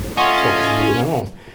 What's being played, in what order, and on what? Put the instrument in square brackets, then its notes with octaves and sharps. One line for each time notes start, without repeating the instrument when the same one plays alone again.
[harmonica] A3 F4 D#5 [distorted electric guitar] C#4 [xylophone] F#5 C#6 [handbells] G#5 C6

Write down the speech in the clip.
saker vid sidan om.